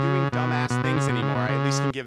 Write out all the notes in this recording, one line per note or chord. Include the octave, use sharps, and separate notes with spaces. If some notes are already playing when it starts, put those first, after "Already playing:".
Already playing: C#3
B2
B2
C3
C#3
B2
C#3
B2
C#3